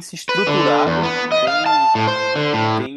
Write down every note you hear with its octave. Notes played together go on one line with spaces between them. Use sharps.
B4
D3
E2
B3
D#5
F5
A5
A2
C5
D3
A2